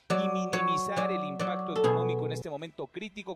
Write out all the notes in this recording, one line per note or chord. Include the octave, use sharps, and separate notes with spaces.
F#3 D5
F#3 C#5
F#3 D5
F#3 D5
A4
B2 G#4